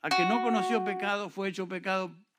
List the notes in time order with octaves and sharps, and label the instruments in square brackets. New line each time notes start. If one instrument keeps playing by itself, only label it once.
[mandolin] F#4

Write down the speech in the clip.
Al que no conoció pecado fue hecho pecado